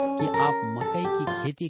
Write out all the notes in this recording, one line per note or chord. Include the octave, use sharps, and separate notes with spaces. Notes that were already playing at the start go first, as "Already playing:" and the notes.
Already playing: C#4
A4
A#4
A4
G4
F4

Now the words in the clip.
कि आप मकई की खेती